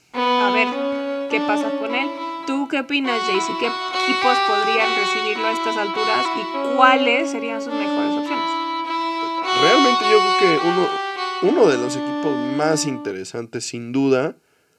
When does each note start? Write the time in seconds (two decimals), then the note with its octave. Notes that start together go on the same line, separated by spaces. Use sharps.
0.15 B3
0.74 C#4
1.32 D4
1.61 C#4
1.90 E4
2.19 E4
3.05 F#4
3.34 E4
3.63 F#4
3.93 F#4
4.21 G4
4.80 F#4
5.37 E4
5.95 F#4
6.25 E4
6.54 C#4
7.11 C#4
7.69 D4
8.27 E4
8.85 E4
9.44 F#4
10.02 F#4
10.59 G4
11.17 F#4
11.47 D4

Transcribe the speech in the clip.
a ver qué pasa con él. ¿Tú qué opinas, Jaycee? ¿Qué equipos podrían recibirlo a estas alturas y cuáles serían sus mejores opciones? Pues realmente yo creo que uno, uno de los equipos más interesantes, sin duda,